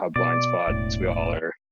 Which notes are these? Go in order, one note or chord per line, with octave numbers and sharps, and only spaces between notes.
B2 D5
E1 A2